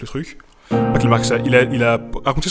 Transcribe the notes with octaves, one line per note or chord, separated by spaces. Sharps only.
D2 A#2 C4 A#4 G5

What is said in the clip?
le truc. Pas qu'il marque ça. Il a, il a raconté